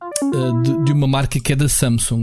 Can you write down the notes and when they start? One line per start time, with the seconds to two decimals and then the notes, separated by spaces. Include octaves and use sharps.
0.01 F4
0.11 D5
0.22 C#4
0.32 F4
0.42 E4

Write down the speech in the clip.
eh, de, de, uma marca que é da Samsung.